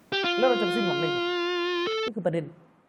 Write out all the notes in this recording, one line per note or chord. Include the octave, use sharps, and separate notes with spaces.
G4
F4
A4